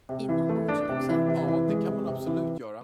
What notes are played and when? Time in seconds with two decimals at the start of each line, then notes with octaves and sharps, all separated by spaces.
0.09 C3
0.29 E3
0.49 A3
0.68 D4
0.89 C3
1.09 E3
1.28 C3
1.47 E3
1.68 G#3
1.87 C3
2.07 C3
2.27 E3